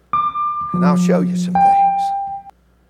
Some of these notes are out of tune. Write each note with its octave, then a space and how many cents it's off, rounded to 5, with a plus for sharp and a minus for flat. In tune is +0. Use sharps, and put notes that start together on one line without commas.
D6 +25
F3 +40
G5 +20